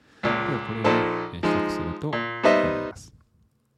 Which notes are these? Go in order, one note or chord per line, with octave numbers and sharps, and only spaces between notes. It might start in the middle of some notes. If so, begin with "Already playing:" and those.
C#2 A#2
A#1 A#2 D#4 A4 C5
F3 G#3 D#4
A#2
G3 B3 D#4 C5 D#5 E5